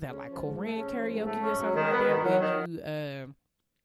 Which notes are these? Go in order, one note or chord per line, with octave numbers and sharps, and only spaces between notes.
C#4
F3
G#2
A3
C#4
F3
G#2
A3
C#4
F#3
D#3
B3
D#3
F#3
D#3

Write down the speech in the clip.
that like Korean karaoke or something like that where you uh